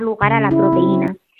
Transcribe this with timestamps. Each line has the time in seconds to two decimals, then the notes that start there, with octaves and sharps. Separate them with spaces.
0.22 C#3
0.51 E4
0.73 C4